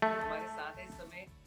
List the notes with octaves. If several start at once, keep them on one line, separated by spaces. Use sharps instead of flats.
A3